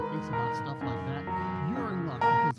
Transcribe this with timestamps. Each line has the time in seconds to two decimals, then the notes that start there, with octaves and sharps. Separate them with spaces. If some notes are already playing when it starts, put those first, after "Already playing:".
Already playing: D#3 G#3 A#4 B4
0.33 D#3 A#4
0.81 F#2
1.27 F#3
1.75 C#3
2.21 A#3 A#4